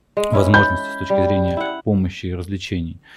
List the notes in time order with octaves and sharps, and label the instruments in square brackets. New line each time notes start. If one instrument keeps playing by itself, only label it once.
[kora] G#3
C#4 E4
[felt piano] B5 G6
[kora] G3
E4 F#5